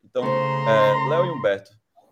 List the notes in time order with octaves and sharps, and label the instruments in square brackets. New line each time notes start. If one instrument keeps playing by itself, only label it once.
[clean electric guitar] C#3 [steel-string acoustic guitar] A3 C5 [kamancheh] A#5 C6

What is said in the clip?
Então, é, Léo e Humberto,